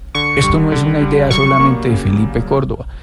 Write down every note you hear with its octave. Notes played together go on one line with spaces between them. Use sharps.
D3 C#6
G3
D3
G3
F#3 C#6
A#3
C#3